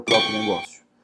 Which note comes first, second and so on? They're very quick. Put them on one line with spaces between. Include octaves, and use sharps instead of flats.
D6 C#6 G5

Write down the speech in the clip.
próprio negócio.